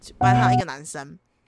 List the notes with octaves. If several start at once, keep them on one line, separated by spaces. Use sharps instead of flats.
B2 F#5
F#5